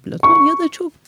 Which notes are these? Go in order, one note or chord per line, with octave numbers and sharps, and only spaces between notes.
C#6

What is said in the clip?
Platon ya da çok